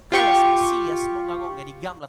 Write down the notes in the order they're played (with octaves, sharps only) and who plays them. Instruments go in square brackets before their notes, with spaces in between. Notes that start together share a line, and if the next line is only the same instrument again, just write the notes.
[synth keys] F4 G4 C#6